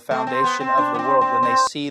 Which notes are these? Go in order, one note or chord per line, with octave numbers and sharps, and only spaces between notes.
A3
C4
B3
C4
D4
B3
C4
C4
C4